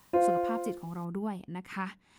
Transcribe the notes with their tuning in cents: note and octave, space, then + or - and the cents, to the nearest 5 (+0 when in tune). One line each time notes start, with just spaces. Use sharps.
F4 +0 C5 -15